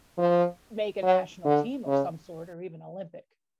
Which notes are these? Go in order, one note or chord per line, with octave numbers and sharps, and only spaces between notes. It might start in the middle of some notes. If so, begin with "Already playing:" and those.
F3
F#3
D3
C#3